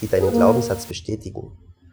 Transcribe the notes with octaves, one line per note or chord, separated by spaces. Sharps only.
B4
G#4
B4
A#3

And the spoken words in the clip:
die deinen Glaubenssatz bestätigen.